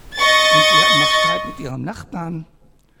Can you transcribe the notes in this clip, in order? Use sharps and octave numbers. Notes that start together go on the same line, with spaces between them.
D#5 C#6 A6